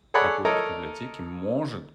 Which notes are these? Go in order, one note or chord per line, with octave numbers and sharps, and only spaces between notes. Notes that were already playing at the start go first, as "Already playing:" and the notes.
G#4 A4 C#5 D5 F#5 B5
A4 A#4 C#5 D#5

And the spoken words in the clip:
работник библиотеки может